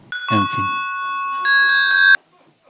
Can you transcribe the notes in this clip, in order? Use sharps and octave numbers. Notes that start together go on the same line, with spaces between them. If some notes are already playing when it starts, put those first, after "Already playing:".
F#6
C#6
G#6
G6
G6